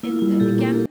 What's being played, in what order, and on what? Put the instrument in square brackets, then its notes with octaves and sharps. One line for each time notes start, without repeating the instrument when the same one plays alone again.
[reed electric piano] A#3 [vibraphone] E4
[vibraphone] F4
[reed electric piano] G3 [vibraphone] E4
[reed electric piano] A#2 [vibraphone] G4 A4
[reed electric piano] A#3